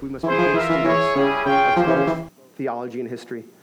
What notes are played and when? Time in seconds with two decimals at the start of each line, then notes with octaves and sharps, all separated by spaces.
0.23 E3 E4 G#4 C5
0.38 F3
0.53 E3 F4 A#4 E5
0.69 E3
0.84 E3 E4 G#4 C#5
1.15 C#3 G3 C#4 E4 G#4
1.45 C#3 F4 G#4 C#5 G5
1.76 F3 A#3 C#4 G4 C5
1.87 E3
1.97 C#3
2.07 E3